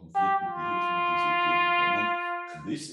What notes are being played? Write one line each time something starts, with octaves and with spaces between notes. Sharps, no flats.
G4
F4